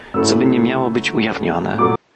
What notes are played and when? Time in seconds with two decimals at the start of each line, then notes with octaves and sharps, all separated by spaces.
0.14 C#3 F#3 A3 C#4 E4 E6
1.78 A#2 F#3 A3 D6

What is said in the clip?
co by nie miało być ujawnione,